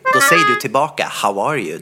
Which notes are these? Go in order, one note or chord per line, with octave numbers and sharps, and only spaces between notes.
C5
D5
C#4
D5
G#4